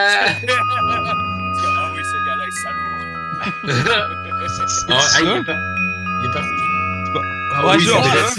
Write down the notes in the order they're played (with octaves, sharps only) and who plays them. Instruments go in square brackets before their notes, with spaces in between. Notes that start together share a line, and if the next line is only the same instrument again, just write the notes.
[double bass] G#2 [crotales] D#7
[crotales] D#6
[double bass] E2 [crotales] D#6
[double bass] F#2 [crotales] D#6
[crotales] D#7
D#7
G#6
D#7
[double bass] E2 [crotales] B6
[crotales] B6
E6
D#7
[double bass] F#2 [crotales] E6
[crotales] E6
E6
E6
G#6
G#6
[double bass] F#2 [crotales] D#7
[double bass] F#2 [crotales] D#7
[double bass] F#2 [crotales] D#6
[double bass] E2 [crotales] C#7
[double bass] F#2 [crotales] E7
[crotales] D#6
G#6
D#7
[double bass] G#2 [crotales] D#7
[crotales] E6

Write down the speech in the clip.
Ah oui, ce gars-là est salaud. Ah, hey, il est pas. Il est parti. Pas- Ah Ouais, oui, c'est c'est vrai, vrai, ça.